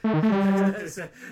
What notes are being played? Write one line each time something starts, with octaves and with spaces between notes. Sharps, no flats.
A3
D#3
A3
G3